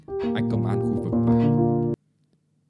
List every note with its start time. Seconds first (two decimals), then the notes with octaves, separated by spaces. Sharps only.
0.08 G4
0.23 A#3
0.38 A#2
0.53 A#2
0.68 G4
0.83 A#3
0.97 A#2
1.13 A#2
1.27 A#3
1.43 D3
1.57 F4